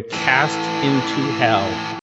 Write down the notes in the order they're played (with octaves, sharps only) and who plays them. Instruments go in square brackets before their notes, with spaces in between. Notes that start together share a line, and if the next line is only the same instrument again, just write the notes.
[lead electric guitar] A2 E3